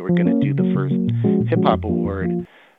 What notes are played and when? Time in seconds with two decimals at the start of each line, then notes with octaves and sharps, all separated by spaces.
0.09 F3
0.26 A#3 C#4
0.42 C#3
0.59 F#3 A#3
0.75 C#3
0.91 F#3 A#3
1.07 A#2
1.24 F3 G#3 C#4 F#4
1.40 A#2
1.56 F3 G#3 C#4 F#4
1.73 F2
1.89 F3 A#3 F4
2.05 F2
2.22 F3 A#3 F4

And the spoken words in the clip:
were going to do the first hip hop award,